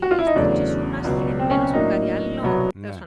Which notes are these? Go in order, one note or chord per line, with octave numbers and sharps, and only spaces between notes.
F#4
F4
E4
D#4
E2 C#3 F#3 A3 D4
C#2 B2 F#3
C4
C#4
A2 F#3 A#3 D4 D#4
C2 B2 F#3 B3